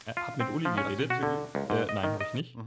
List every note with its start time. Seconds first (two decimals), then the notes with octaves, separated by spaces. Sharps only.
0.17 F4
0.40 C4
0.65 F3
0.78 C#4
1.10 F#4
1.23 D3
1.55 C#2
1.70 G#2
1.89 D#5
2.04 D#3
2.21 D#5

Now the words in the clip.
äh, hab mit Uli Hast du die geredet. Bücher gelesen? Äh, nein, habe ich nicht.